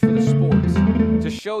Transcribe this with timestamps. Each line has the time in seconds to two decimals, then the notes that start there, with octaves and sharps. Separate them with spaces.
0.02 C#3 A3
0.16 A#3
0.27 C#3 A3
0.51 E2 G3
0.63 F3
0.75 E2 G3
0.87 A3
0.95 A#3
1.00 G2 A3